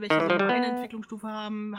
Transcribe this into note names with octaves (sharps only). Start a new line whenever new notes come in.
D#3
E3
F3
G3
B3